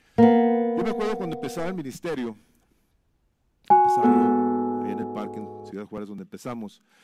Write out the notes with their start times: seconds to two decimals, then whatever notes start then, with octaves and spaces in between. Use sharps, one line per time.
0.18 A#3 B3
3.70 F#4 G#5
4.02 G#2 B3 A4